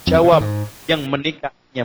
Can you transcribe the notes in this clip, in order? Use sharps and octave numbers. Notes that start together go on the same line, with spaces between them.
F2
D#3
B2
D#3
G#2